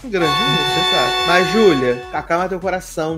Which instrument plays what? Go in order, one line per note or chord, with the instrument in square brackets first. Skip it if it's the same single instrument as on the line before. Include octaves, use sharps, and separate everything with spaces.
[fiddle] F#4 A5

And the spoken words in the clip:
Um grande música, exato. Mas, Júlia, acalma teu coração.